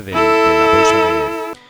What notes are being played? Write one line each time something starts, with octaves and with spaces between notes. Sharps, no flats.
E4 A4